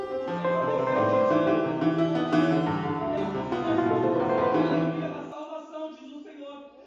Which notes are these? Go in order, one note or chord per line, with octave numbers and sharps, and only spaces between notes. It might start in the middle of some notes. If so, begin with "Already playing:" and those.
Already playing: G4 C5
C4
F3
F3 C5
C3
A4
C3 B4
C5
A2 D5
C4 C5
E3 A4
E3 G4
C3
E3
E4
B3
E3
D3
G2
D3
D2
G3
C3
B3 F4
B2 E4
F4
B2 A4
A3 C5
E2 B4
C5
E2 B4
E3 G4
E3 C4